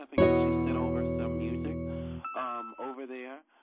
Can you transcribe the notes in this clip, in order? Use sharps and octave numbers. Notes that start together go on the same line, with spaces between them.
E2 B2 E4 F#4 C#5 D#5
E6